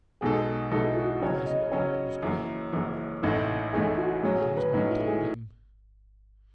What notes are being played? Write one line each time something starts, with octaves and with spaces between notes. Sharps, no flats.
B1 B2 G#3 D#4 G#4 A4
B1 B2 G#3 D#4 E4 A4
F#4
C#3 F#3 C#4 C#5
D#5
C#3 F#3 C#4 C#5
F#1 F#2 E3
F#1 F#2 E3
A1 A2 E3 A3 D#4
A1 A2 E3 A3 D#4 G#4
F#4
A2 F#3 C#4 G#4
G#4
B4
A2 F#3 C#4 D#4
E4
A4
G#4